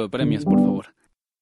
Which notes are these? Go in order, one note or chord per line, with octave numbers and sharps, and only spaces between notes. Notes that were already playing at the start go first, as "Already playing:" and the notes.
D3
G3 B3 D4